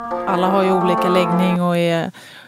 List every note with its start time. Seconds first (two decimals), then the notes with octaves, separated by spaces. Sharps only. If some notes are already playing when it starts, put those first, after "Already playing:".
Already playing: A#3
0.11 F3
0.29 E3
0.45 F3
0.63 G3
0.81 A3
0.97 F3
1.15 E3
1.32 E3